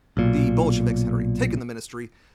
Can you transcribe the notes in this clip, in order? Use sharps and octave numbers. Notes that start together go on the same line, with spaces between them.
B1 A#2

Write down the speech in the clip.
The Bolsheviks had already taken the ministry,